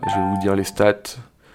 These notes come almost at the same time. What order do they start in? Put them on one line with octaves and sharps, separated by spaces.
A5 G5 F5